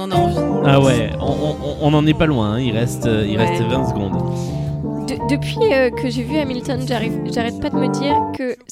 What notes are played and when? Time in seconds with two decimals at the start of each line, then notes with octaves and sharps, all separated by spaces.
0.13 D#2 F4 F5
0.37 D4 D5
0.49 D3 G3 A#3
0.61 C4 C5
0.85 D#2 D4 D5
1.21 D3 G3 A#3 C4 C5
1.58 C2
1.94 C3 D#3 G3
2.30 C2
2.66 C3 D#3 G3
3.02 C2 D4 D5
3.39 C3 F3 A4 A5
3.75 C2
4.11 C3 F3
4.48 D2
4.83 D3 A3
5.20 D2 A#4 A#5
5.56 D3 A3 A4 A5
5.92 D2 A#4 A#5
6.28 D3 F3 A3 A#4 A#5
6.65 D2
7.01 D3 F3 A3
7.37 G2
7.73 D3 G3 A#3
8.09 G2 A4 A5